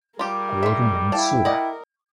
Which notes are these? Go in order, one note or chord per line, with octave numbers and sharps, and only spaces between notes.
G3 F4 G4 G#4 A#4
F4 E5
E4 F5 G5 A5
A#4 D5 D#5 F#5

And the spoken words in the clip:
国就能治了。